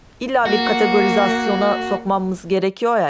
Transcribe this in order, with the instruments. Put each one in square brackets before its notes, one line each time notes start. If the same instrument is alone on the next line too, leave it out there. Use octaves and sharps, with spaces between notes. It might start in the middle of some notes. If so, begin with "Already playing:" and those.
[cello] A#3 [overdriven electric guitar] F#4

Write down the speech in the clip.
illa bir kategorizasyona sokmamız gerekiyor ya.